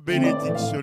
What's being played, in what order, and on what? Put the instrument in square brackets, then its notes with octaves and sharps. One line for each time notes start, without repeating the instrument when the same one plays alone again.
[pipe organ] D3 A3 C4
[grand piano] D5
[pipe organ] A2 E3 A3
[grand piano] F5